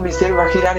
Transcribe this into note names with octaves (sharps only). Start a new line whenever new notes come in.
B4
B4